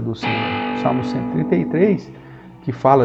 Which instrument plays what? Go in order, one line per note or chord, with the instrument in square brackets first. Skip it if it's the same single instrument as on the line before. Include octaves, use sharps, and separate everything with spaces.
[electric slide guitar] G2 B3 A4 G5 G#5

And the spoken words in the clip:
do Senhor. O Salmo 133, que fala